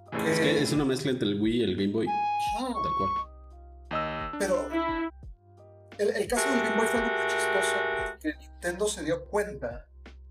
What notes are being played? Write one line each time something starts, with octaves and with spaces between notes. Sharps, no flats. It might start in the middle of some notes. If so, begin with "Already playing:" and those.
F2 A2 C#3 E3
G#5
C#6
D#2 D#5 E6
D4
E4
G#3 A3 F#4 G4 A#4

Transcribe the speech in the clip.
Que- Es que es una mezcla entre el Wii y el Game Boy, Ah, tal cual. Pero el, el caso del Game Boy fue algo muy chistoso porque Nintendo se dio cuenta